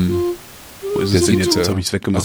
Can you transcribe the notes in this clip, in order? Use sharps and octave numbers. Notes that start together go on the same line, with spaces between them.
F4
G4
G#4
G4
F4
F4
F4
D#4